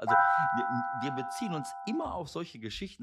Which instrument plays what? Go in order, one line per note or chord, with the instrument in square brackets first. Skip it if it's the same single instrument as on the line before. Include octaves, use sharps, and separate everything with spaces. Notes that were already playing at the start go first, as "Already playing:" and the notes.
[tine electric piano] F5 G5 B5 E6 F#6 G6